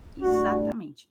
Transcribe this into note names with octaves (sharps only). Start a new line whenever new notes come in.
A2 G3 D4 F#4